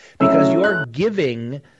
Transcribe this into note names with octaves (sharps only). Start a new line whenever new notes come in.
F#3 A3 C#4 E4 E6
F#6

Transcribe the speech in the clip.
because you're giving